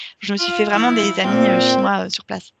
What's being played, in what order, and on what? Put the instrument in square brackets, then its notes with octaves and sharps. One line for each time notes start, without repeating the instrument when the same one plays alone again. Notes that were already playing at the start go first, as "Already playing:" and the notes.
[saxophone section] F4
F3 E4
[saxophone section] A#2 [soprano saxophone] C4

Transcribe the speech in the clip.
Je me suis fait vraiment des amis chinois sur place.